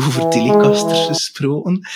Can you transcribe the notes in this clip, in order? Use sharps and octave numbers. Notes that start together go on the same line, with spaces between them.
E3
G#3
E3